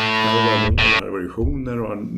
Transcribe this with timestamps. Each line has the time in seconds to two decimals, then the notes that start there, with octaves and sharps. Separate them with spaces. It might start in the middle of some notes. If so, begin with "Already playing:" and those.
Already playing: A2
0.78 A2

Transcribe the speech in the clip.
det här är våra mål, det här är våra visioner och